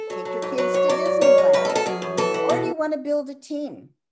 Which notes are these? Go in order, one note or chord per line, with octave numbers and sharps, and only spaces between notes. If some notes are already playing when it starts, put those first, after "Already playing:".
Already playing: A4
F#3
F#3
G#2
F#3 B4
G#2 C#5
F#3 D5
G#2
F#2 C#5
G#3
F#2 B4
A4
F#2
A4
F#2 G#4
F#2
E3 A4
E3
B2